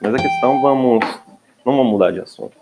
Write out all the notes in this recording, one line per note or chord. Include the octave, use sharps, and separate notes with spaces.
G5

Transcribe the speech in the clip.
Mas a questão, vamos. Não vamos mudar de assunto.